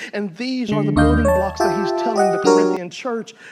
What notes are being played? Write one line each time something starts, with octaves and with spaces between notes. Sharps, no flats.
D3 G#3
D#2 D4 D#5 F5 G6
C#5 A5
F4 G4 E5 G5 A5
G4 D#5 F#5
F#3 D4 F#4 G4 A#4 C#5